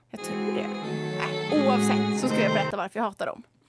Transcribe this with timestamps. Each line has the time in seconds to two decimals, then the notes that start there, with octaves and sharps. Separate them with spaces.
0.17 E3 G#3 C4 F#4 G#4
0.74 G#4
0.83 D#3 F#3 A3 A4
1.48 A2 G#3 C#4 F#4 G#4
2.15 C3 D#3 A3 C4 D#4
2.31 C5
2.48 C5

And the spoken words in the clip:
Jag tror det. Äh, oavsett så ska jag berätta varför jag hatar dem.